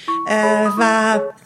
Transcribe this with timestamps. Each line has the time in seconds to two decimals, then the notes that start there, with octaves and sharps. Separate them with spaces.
0.08 E4 C#6
0.43 G#4 C#5 B5
0.65 D#6
0.77 E4 C#6
1.12 G#4 C#5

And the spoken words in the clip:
و